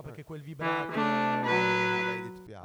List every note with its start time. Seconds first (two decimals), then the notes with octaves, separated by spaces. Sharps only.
0.62 E3
0.91 A3 D4
1.45 F#3 B4